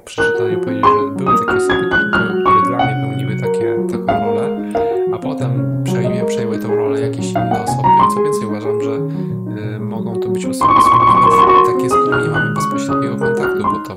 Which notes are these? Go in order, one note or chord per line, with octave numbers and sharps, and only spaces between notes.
A#4 F#6
F#4
F3
C4
G#4 C6
C#4
F#3
D#6
A#3
F#4 F6
C#4 G#6
F3
F#6
G#3
F#3 F6
F#4
F#3 C#6
C#4
C3 F#5
C#4
C3
F#3
A#4
F4
F#3
A#3
G#3 F5
A#4
G#3
D#4
A#4 F5
F#4
F3
C4
C3
C#4
C3
F#3
G#3 D#5
A#4
G#3
D#4
G#4
C#4
A#2
F#3
D#4 F5
A#3 F#5
C3 G#5
F#3 A#5
G#3 C6
G#4
G#3
D#4
G#4
C#4
D#3
F#3
A#2
D#4
A#2
G#3
F#3
F#4
F#3
C4
D#4 C6
C#6
A#3 C6
C#6
A#2 C6
C#6
F#3 C6
C#6
A#4 C6
C#6
C6
F#4 C#6
F3 C6
C4
G#4 D#6
D#4 F6
D#3
F#6
G#3
C#3 C#6
C#4
C#3 D#6
G#3
A#4 F#6
F#4
F6
G#3
C6
D#4